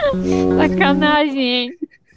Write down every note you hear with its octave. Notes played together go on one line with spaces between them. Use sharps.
F#3
F#2
F#4
F#3
F#3
C#4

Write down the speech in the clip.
Sacanagem, hein?